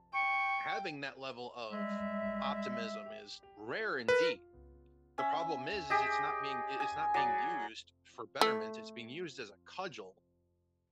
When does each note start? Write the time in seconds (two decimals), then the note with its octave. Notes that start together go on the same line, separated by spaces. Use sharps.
0.13 G5 C#6
1.72 G3 G#3 E5
4.08 A#4 B4
5.18 C#4 E5
5.90 G4 G#4 D#5
6.80 G#5
7.14 F#3 D5
8.41 A3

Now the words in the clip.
Having that level of optimism is rare indeed. The problem is is it's not being it's not being used for betterment. It's being used as a cudgel.